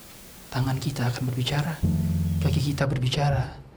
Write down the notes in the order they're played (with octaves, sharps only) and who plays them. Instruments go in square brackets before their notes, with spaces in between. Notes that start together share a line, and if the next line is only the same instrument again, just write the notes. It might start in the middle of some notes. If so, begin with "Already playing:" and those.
[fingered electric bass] F2 D#3 F3 A3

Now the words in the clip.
Tangan kita akan berbicara, kaki kita berbicara,